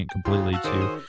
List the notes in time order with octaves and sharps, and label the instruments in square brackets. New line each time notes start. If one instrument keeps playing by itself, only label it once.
[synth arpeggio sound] G5
[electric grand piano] F2 G5 C6 [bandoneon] C#3 [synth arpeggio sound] E4 G4
[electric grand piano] F#4 F5 E6 [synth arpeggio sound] A5 F#6
[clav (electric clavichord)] D#3 [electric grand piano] F#4 G#4 C#5 [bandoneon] C5 [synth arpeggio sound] D6 A6 D7
[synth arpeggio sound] D#6